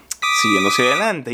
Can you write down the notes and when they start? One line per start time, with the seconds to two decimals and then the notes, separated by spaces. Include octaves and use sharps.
0.22 D6 D#6 B6